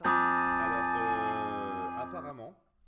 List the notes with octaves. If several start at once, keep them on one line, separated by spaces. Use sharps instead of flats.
F2 G#5 A5 D6 D#6 G6